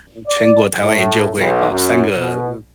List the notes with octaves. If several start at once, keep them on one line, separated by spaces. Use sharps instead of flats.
D5
A2
B1
F#2
B2